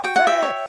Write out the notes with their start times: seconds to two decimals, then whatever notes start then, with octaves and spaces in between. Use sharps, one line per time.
0.04 F#4 G5
0.16 F#5
0.27 E5 G5
0.42 C#5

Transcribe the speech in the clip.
fe